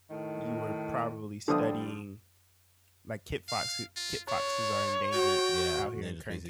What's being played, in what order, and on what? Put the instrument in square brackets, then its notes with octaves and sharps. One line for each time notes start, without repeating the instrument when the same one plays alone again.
[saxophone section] A2 D#3
[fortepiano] D3 F3 D#6 [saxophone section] G3
[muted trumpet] F5
F4
[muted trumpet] D4 [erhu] C#5
[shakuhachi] F#4 [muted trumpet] G5